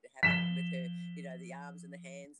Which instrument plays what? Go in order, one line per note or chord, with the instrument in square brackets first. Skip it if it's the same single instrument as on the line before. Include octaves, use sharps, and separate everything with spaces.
[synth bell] F3 G7 [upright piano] B6 E7